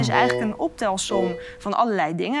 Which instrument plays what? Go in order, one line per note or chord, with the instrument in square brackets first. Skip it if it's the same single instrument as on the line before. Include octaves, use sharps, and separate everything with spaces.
[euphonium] B2 [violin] B4
[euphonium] A#2 [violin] B4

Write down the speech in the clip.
is eigenlijk een optelsom van allerlei dingen.